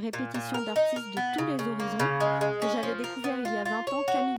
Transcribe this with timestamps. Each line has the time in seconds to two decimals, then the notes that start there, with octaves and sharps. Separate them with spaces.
0.13 A#2
0.34 A#2
0.54 A#4
0.76 D#4
0.96 A#4
1.17 B3
1.38 C#3
1.59 C#3
1.80 A#3
2.00 C#3
2.20 G#3
2.41 G#3
2.62 C#4
2.83 F3
3.04 A#4
3.24 B3
3.45 F4
3.65 F4
3.87 C#5
4.08 F#4